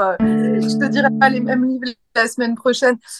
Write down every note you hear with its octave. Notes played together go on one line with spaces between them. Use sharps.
D3 A3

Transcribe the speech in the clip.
Euh, je te dirai pas les mêmes livres la semaine prochaine.